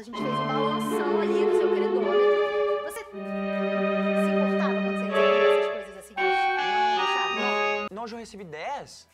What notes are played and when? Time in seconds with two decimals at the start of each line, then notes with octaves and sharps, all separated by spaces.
0.14 D3 A3 C6
0.90 G#3 F4 F#4 A4
2.01 G#4 D5
3.14 G3 D#5
5.09 G#4 A4 C#5 D5 E5
6.17 F#4 G5 C#6
6.58 D4 G#5
6.98 G4 A#5 D#6
7.37 G#3 C#5